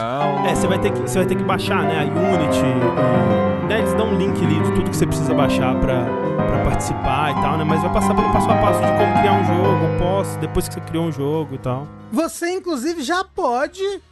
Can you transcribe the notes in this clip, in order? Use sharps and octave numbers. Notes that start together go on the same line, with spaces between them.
G3 F5 G#5
G3 G5 B5
G#2 C5
B4
G#2 C5
B2
B2
G3
G3
G#2
G3
G3 D5 F5
G#2
F2 D#5
F5
F2 C5 D#5
C3 C5 D#5
F2
F3 B4 D5
D3 C5 D#5
G2 C5
D3 C5
F2
F2
G3 C5
F2
G3
G#2
G#2
G3
F2
D#3
C3
C3
D5
G2 C5
F3
F3 C5
F3
G3 B4
B4
D#3 C5
G#2 C5 D#5
G#2 D5 F5
F2 F5 G#5
F2
F2 F5 G#5
F2
C6
G2 G5 B5
G2
G2 G#5 C6
G2
C6
G3 G5 B5
G#2 G#5 C6
G#2 G5 B5
G#2 D#5 G5
F3 C5 D#5
G#2 D#5 G5
F3 F5 G#5
G#2 F5 G#5
G#2 F5 G#5
G#2 C5
D#3 B4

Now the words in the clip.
a aula. É, você vai ter que você vai ter que baixar, né, a Unity e, né, eles dão um link ali de tudo que você precisa baixar para para participar e tal, né? Mas vai passar pelo passo a passo de como criar um jogo, pós, depois que você criou um jogo e tal. Você inclusive já pode,